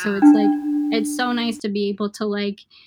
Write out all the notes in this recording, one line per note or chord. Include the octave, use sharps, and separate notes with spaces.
D4